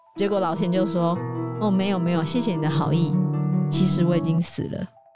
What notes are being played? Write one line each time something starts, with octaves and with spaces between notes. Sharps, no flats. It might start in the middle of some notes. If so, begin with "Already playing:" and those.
E4
A#3
E3
E4
A#3
B2
E4
A#3
G3
E4
E3
A#3
D4
D3
F#3
F#3
D4
F#3
E4
B3
C#4